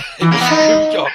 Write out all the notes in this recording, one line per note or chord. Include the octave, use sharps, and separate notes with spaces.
E3
A#3
B3
D#4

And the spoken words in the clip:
Ich fühle mich auch